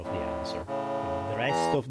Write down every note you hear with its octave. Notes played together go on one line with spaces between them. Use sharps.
F2 A2
A2 C#3
E2 E3 A#5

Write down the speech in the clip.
of the answer. You know, the rest of